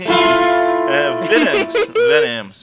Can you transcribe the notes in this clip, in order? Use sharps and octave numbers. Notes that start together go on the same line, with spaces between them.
A3 E4 F4